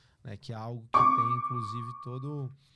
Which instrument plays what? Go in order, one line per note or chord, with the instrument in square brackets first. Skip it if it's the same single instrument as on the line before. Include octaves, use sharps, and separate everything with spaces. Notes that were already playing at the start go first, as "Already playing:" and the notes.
[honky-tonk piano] C#6 D6